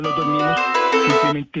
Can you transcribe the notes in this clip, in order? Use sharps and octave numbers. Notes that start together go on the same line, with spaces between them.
B3 D5
B3
F#4
C4 C5
E4 B4
C4 A4
B3 E5